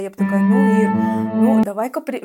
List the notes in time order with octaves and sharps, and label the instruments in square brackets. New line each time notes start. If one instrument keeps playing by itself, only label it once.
[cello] G3
A4
A2
A3